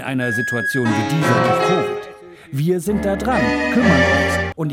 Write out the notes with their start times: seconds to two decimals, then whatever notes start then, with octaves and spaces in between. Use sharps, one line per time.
0.20 G#6
0.85 C#3 C#4 D#4 G#5
1.21 E2 B2 F3 F#3 C#4 E4 G6
1.45 F#4 G5
1.59 G#4 D#5
2.90 D2
3.32 B3 D4 D#5
3.80 F2 A#3 C#4 G4 D5